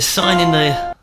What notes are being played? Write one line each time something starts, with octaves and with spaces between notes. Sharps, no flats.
B2 F4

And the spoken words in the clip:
signing the